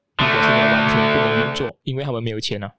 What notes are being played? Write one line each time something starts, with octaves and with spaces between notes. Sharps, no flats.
D3 A3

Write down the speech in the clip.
苹果新闻完全不能运作，因为他们没有钱啊。